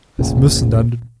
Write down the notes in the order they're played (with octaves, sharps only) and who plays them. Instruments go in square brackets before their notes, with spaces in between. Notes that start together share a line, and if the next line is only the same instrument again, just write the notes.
[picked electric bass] E1 A1 A#2 C#3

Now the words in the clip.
es müssen dann